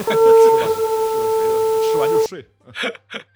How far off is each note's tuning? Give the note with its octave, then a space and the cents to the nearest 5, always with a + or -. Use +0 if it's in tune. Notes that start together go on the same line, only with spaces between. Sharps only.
A4 +40
A4 +10